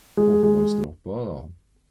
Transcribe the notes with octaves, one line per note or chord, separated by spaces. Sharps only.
G#3
G#3